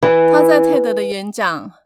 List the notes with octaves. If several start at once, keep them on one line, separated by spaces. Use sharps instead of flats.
E3